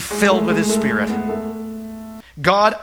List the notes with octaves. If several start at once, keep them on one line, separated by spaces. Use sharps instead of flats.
G#3
A3
G#3
A3
B3
A3